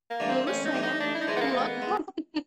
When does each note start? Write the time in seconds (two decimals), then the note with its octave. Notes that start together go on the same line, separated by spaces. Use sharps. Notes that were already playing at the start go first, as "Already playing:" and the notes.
0.10 A#3
0.20 G2 E3 A3 D4
0.29 C4
0.47 A1 C#4
0.65 D#4
0.73 G2 E3 A3 D4
0.83 D#4
1.00 A1 D4
1.15 E4
1.21 D#4
1.27 G#2 E3 G#3 E4
1.37 B3
1.41 A#3
1.55 A1 B3
1.82 G#3